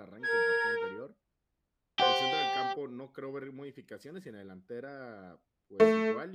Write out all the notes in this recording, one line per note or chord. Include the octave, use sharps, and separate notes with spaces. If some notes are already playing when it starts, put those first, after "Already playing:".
A#4 G#6
G4 C5 F#5 G5
A3